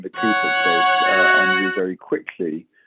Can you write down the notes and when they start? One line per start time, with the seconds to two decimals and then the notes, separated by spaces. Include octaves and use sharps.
0.17 C#5 F#5
1.07 F#4